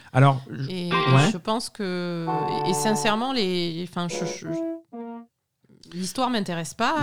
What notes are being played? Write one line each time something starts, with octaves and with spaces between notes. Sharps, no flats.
A#3 G4 C5 C6
D3 F#4 A5 C6
D2 F#3 G#3 F4 B4
E4
A#3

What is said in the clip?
Alors, je- Et, et Ouais. je pense que et, et sincèrement, les, enfin, je- je- l'histoire m'intéresse pas.